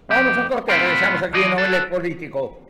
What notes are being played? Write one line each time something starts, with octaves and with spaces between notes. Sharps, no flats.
F2 G4
A2 B3 C4 F4 C5 G5
E3 F3 D5 D#5
F#4 A4